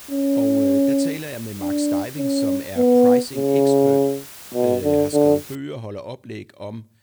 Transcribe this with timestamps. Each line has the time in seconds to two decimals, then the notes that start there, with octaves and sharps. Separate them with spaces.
0.11 C#4
1.59 D4
2.18 C#4
2.77 B3
3.36 C#3
4.54 B2
4.84 D3
5.13 D3